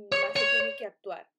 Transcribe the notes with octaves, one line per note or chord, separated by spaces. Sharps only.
C#5
C#5